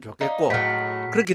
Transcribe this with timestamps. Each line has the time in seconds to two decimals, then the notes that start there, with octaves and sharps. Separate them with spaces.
0.21 D#4 D5 F5
0.50 A2 F#3 G#4 F#5 F6 B6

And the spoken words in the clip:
좋겠고 그렇게